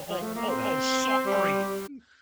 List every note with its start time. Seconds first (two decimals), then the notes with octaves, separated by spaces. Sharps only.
0.09 F3
0.22 A3
0.35 A#3
0.48 C4
1.26 G3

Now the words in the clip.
oh oh oh, oh sorry.